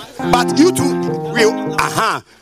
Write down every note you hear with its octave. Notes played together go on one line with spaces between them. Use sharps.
F3 C4
C3
F3 C4
D#3
G#3 C4 D#4
D#3